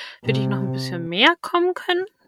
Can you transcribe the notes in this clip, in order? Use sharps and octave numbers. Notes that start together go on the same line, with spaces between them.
C3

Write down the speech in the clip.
für dich noch ein bisschen mehr kommen können.